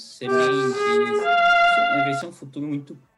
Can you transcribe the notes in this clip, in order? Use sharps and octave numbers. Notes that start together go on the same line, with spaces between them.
G4
G#4
F5